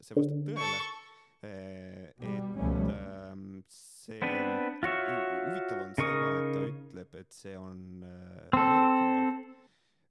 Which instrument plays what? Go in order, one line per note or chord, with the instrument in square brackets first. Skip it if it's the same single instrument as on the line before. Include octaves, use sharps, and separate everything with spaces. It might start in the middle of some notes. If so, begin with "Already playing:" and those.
[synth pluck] D3
[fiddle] A4 C#6
[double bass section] B2 G3
C#2 B2 F3 G3 A3 C#4
[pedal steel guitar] B3 C4 D4 B4
F4 F#4 C#5 E5
C#3 D#4 A#4 C#6 D#6
C4 A4